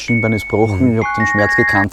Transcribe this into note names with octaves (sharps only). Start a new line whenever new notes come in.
C#7
G#5 C#6 F#6 C7
A#6
G#6
A#6
C7
G#6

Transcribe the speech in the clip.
Schienbein ist gebrochen. Mhm. Ich habe den Schmerz gekannt